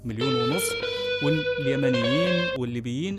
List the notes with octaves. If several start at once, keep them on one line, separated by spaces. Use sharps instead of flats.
A4
A#4
A#4
B4
C5
C#5
C5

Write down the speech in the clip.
مليون ونص واليمنيين والليبيين